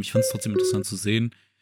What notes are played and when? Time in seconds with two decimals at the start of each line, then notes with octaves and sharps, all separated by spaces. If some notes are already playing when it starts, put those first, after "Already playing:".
0.15 C5
0.56 F#4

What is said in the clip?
ich fand es trotzdem interessant zu sehen.